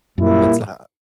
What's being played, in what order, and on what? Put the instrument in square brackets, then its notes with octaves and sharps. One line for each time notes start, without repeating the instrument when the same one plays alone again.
[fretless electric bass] F#2 [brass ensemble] A#2 G3 A#3 E4